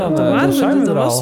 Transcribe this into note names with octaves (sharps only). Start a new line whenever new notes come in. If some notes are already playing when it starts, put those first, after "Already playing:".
D#4
C#4